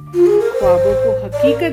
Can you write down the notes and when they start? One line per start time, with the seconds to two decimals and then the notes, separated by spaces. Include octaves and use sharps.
0.14 F4
0.26 G#4
0.40 A#4
0.53 C5
1.33 D5
1.46 A#4